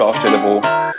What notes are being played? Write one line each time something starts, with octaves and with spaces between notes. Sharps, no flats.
A#2 D3 D5
C4 C#4 G4 G#4 F#5
D#3 F4 A#4 C#5 E5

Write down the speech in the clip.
anstellen musst,